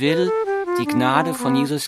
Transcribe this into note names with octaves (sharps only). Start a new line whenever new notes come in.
B4
A4
G4
F4
D4
C4
B3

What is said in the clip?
will die Gnade von Jesus